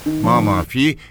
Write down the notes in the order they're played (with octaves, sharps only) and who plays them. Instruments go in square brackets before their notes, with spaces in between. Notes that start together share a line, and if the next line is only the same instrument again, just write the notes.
[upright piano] D#3
F3
D3
D#3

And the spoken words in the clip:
Mamafi